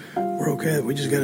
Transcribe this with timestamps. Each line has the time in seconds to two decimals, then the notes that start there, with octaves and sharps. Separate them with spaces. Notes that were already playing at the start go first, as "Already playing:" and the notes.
0.16 G3 F4 F5
0.59 A2
1.02 A2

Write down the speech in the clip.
we're okay. We just got